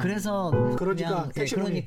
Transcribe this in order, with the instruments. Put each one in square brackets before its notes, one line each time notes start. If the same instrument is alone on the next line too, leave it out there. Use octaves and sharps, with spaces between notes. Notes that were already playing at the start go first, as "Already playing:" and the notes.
Already playing: [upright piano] A#2 B3
B2 G#3 B3 B4